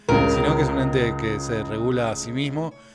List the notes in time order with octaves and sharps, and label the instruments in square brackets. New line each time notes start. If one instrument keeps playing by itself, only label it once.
[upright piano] C#2 C#3 [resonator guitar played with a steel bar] A#4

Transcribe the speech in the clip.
sino que es un ente que se regula a sí mismo